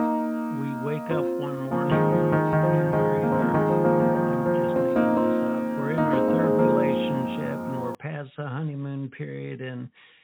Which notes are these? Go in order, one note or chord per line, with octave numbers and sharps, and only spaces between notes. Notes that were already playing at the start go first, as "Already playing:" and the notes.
Already playing: A#3 D#4
C4 F4
F3 A#3
D#3 G#3
F3
D#3 G#3
D#3
F3
D#3 G#3
A#3
C4
F3 A#3
D#3 G#3
F3
F3 A#3
F3 A#3
F3
F3
C4 F4
A#3 D#4
C4 F4
A#3 D#4
G#3 C4
A#3 D#4
D#4
G#3 C4
F3 A#3